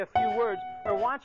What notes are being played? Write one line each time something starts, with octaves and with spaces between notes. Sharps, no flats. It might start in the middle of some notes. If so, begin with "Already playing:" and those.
F#5
E5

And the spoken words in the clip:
a few words, or watch